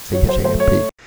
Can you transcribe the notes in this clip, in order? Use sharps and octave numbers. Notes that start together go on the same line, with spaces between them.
F#3 C#5
C5
A3 C5
C#5